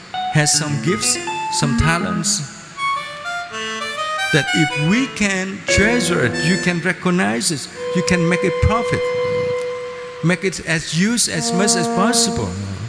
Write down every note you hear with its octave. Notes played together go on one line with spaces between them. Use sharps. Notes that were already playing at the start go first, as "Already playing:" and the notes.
F#5
F#5
D3
A2
G#4
B3
F4
A5
A#3
G#4
G#3
C#6
D5
F5
A3
D5
D#5
G5
F#5
B4
A3
E2 F4 C#5
A5
B4 C6
A#3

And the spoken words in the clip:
has some gifts, some talents, that if we can treasure it, you can recognize it, you can make it profit, make it as use as much as possible,